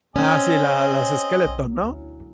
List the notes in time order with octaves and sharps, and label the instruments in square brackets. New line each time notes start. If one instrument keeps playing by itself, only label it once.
[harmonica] C4 G#4 D#5 [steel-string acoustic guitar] C#4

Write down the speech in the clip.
Ah, sí, las Skeleton, ¿no?